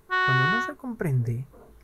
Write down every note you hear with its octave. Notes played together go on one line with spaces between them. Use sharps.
F#4